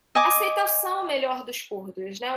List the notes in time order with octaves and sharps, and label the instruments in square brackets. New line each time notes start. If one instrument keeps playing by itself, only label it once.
[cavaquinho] D#5 G#5 D6